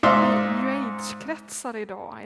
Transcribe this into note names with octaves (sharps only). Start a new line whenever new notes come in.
G#2 D#4 D5 E5 F5 C6